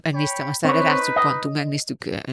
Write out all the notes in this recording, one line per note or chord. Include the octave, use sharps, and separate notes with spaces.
C#5 G5 B5
C4 D#4 B4 C#5
D#5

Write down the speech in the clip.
megnéztem, aztán rácuppantunk, megnéztük